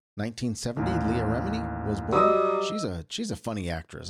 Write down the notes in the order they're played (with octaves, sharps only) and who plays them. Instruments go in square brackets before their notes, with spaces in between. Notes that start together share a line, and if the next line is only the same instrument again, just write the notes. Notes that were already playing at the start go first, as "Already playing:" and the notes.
[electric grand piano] A1 D#2
[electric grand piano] F#3 D#6 [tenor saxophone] G3 [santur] D#5 E6